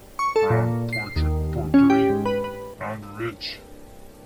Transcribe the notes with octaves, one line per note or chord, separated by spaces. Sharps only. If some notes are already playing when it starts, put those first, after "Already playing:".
C#6
A4
A#2
C7
D#2
C#4
G4
G#2
B4
B4